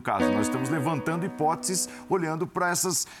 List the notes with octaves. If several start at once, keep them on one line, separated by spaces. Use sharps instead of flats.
B3 D#4 C#5